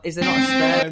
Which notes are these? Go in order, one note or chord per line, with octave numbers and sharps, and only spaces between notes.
C4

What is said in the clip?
is there not a spare I'm